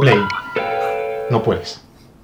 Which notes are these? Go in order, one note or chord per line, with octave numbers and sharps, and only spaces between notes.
B5 F6
A4 B4 C#5 F5 G5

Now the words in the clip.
Play. No puedes.